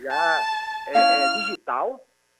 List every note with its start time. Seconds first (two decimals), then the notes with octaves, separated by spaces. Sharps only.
0.11 A5
0.95 C#4 E4 F5 F6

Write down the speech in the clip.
já é, é, digital,